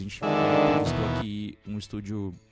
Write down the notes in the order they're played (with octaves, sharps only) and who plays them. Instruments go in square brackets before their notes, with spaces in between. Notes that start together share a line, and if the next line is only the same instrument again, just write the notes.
[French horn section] F2 D3 D#3 [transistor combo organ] G#3 D4 E5
[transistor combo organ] D#2 B2 E3